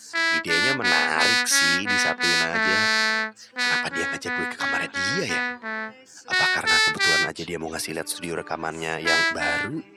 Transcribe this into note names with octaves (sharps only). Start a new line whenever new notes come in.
E4
D4
B3
B3
C#4
B3
B3
A3
B3
C#4
B3
C#4
C#4
B3
A3
F#4
A4
G4
E4
D4